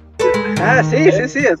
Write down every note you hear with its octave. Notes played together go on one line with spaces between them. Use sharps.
A4 B4
G#3
D#3